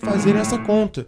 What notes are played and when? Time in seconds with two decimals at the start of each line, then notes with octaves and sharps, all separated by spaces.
0.03 A2
0.10 F#2
0.16 G#3
0.23 D#3
0.29 A2